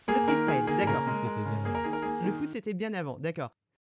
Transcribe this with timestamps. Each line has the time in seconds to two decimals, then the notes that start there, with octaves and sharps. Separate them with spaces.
0.08 A#3 G#4
0.28 D#3 A#4
0.47 D#3 G#4
0.67 A#3 G#4
0.87 C#3 A#4
1.07 G#3
1.26 G#3
1.45 C#3
1.65 A#3 G#4
1.75 A#4
1.84 D#3 G#4
1.93 A#4
2.02 A#3 G#4
2.24 D#3